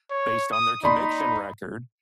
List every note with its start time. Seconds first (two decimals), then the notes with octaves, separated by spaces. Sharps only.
0.11 C#5
0.52 D#6
0.84 D#4 D5 B5 C6